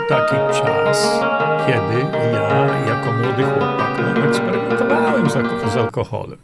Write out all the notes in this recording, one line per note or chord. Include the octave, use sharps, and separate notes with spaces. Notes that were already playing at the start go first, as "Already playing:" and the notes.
Already playing: A#4
D#4
C#3
C#3
A#4
G#3
A#3
C#4
D#3
G4
G4
G4
D#3
C#4
C#3
G4
G4
G4
G3
C#3
B3
G4
A#2
A#2
G3
G3
A#2
A#2
A#2
A#2
G4
A#3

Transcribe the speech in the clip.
taki czas, kiedy ja jako młody chłopak no, eksperymentowałem z, z alkoholem.